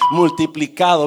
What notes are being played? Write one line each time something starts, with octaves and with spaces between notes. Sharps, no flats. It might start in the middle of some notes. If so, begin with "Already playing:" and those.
B5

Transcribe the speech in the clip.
multiplicado.